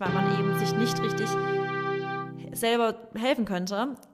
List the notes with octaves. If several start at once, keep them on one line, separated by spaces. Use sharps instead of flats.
C3 E3 G3 G4